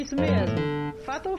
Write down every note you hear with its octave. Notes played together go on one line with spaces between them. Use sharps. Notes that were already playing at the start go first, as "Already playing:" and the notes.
F2
F#2
B2
A2
D3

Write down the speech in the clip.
isso mesmo? Fato ou